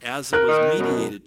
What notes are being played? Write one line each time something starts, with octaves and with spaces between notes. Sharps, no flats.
A#4 F#6
D#3
F#2 B2